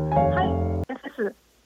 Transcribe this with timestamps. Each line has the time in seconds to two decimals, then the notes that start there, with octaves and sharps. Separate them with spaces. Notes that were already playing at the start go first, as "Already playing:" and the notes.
Already playing: D#2
0.12 G#5
0.16 F1 C#5 F5
0.43 F1